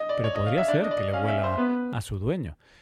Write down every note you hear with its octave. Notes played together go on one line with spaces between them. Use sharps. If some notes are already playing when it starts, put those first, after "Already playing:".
Already playing: D#5
D5
C#5
D#5
F5
E5
D4 D5
D#5
D5
D#5
C#4 F5
E5
C5
B3 B4